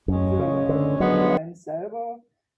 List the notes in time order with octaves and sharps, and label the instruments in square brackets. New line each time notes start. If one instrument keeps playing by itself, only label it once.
[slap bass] F#2 [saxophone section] A2 G#3 C#4
[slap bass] C#3
D3
[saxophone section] D3 F3 G#3 B3 D4 [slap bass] F#3